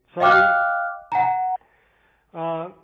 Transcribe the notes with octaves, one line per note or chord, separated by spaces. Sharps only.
D#5 F5 G5 D6 F6 F#6
F#5 G#5 A#5